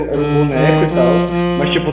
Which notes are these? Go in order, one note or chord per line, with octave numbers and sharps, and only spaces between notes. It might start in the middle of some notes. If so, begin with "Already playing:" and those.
D3
D#3
F3
F3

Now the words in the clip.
era um boneco e tal. Mas, tipo,